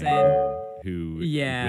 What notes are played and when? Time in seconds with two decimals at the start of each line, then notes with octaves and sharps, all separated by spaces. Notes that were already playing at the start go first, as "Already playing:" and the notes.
0.06 F#5
0.11 A4
0.17 C#5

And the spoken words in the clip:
banker who Yeah.